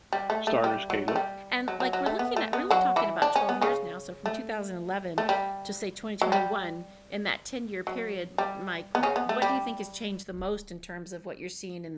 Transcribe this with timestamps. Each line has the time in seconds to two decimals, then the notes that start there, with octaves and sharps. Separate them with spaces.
0.13 G3
0.30 A3
0.47 A3
0.64 G3
0.90 F#3
1.08 A3
1.16 G3
1.68 F#3
1.80 F#3
1.93 F#3
2.06 A3
2.19 B3
2.36 A3
2.53 B3
2.71 F#3 F#4
2.96 E3 E4
3.22 D4
3.36 C#4
3.49 B3
3.61 C#3 C#4
4.26 A3
5.18 A3
5.29 G3
6.21 F#3
6.32 G3
7.87 F#3
8.38 G3
8.95 B3
9.03 C#3 C#4
9.16 B3
9.29 A3
9.42 G3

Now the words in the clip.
starter scale up. And like we're looking at, we're really talking about 12 years now. So from 2011 to say 2021, in that 10 year period, Mike, what do you think has changed the most in terms of what you're seeing in